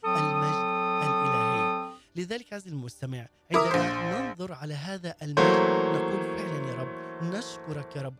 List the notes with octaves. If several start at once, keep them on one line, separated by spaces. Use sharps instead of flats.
F#3 C4 A4 D#6
E4 A#4 D6 D#6
A#1 C5
E3 F#3 A3 A#3 C5 C#5